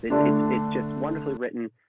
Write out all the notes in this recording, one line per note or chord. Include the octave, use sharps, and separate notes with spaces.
D3 A3 D4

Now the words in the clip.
It's it's it's just wonderfully written.